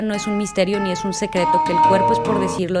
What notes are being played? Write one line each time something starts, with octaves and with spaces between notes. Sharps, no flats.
G#4
A4
D#4
D#4
A#2
F2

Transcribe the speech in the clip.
no es un misterio ni es un secreto que el cuerpo es, por decirlo